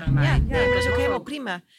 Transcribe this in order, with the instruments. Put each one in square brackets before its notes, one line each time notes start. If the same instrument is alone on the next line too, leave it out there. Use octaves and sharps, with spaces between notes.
[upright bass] C#3 D4
D2 A#3
[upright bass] A1 E2 [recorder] B4